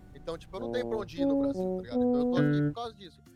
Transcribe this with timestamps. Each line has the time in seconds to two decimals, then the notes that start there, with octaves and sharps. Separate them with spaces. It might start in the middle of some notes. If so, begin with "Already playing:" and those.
0.58 A#2
1.18 C#4
1.54 F#3
1.93 B3
2.37 D3